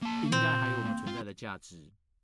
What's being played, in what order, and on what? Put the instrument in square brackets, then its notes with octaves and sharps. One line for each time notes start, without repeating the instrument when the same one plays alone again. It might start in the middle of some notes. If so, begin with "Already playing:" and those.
[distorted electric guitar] A#3 A5
[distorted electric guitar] A#2 [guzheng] C4
[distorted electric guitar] F4